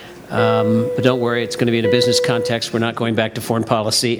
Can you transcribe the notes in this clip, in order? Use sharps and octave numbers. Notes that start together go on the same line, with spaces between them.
B4
B4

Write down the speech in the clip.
Um, but don't worry, it's going to be in a business context. We're not going back to foreign policy.